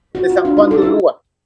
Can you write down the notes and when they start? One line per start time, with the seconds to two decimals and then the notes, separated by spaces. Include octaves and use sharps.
0.15 F#4
0.30 F4
0.45 D4
0.57 D#4
0.71 A4
0.82 E4